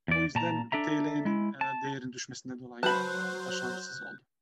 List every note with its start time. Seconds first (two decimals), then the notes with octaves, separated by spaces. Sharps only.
0.08 E2 D5
0.35 A#2 A5 A#5
0.72 D4 A4 E5 A#5
1.25 G#3 E4
1.61 A5
2.83 F#3 F#4 B4 C5 A5 B5 F#6 G6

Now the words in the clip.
O yüzden TL'nin e, değerin düşmesinden dolayı başarısız oldu.